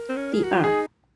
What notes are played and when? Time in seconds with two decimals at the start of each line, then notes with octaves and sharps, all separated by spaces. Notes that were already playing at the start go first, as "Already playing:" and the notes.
Already playing: A#4
0.09 C4
0.17 C#4
0.33 G#4
0.44 F#4
0.53 F4
0.63 D#4 G#4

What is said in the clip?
第二，